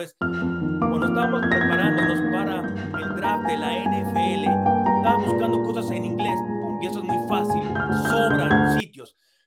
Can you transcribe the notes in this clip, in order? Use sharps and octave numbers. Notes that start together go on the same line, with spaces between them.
F2 F6
F2
D#3
A#3 D6
F2 F6
A#3 G6
F2 G#6
A#6
F2 G#6
G#6
D#3
A#6
D#3 G#6
A#3
A#3
G2 G6
D#3
F6
G3 G6
F6
A#3 A#5
A#3 G#5
A#3
G2 G#5
A#3
G#5
G3
G2 G5
A#3 G5
G2 A#5
G#3 A#5
A#2
A#2
A#2
A#2
A#2
G#5
A#2 A#5
G#3
G#3
G#3
A#2 G#5
G#3 G#5
D2 G#5
D2
G6
F6
D2
G6
G#3 F6
D3 G6
D2 G#6